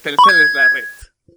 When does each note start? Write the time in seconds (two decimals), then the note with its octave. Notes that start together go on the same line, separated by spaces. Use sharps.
0.19 B5
0.24 C#6
0.29 G#6